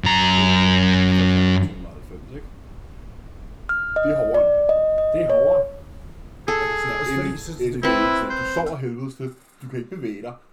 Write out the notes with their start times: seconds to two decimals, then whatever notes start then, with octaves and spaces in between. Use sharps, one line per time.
0.04 F#2 A#5
3.69 F6
3.96 D#5
4.34 D5
4.69 D#5
4.98 D#5
5.30 C#5
6.48 G#4 A4
7.83 C4 E4 B4
8.30 C5